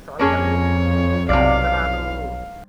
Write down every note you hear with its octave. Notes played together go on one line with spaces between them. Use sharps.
F2 A#3 C#4 G#4 C#5
B1 C3 D5 F5